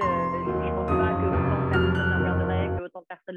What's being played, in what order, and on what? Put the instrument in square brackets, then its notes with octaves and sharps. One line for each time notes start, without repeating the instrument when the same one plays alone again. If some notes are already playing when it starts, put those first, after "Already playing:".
[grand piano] F1 F2 C3 C6
D#2 D#3 F#3
F#1 F2 C#3 F#3 D#6
F1 F2 C3
F2 C3 F#3 F6
F#6
F#1 F2 D#3 F#3
C#3 F#3